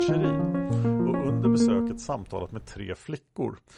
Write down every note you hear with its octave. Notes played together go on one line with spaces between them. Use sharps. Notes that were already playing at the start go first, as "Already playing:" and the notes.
Already playing: F4
D#3
C#4
F3
C#4
A#2
A#3
F3
C#4
A#2
A#3
A#3